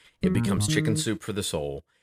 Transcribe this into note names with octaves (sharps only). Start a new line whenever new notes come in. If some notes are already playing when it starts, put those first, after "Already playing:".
F#3
A#2
G3
G#2
D#3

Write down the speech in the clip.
it becomes chicken soup for the soul,